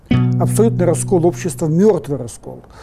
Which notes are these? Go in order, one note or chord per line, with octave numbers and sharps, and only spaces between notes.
B2 F#3 B3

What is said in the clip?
абсолютный раскол общества, мертвый раскол.